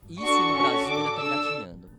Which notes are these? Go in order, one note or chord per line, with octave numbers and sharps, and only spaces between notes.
D4 F#4 A4 C#6
C#4 F#4 A4 C#6
D4 A4 D6
D4 A4 E6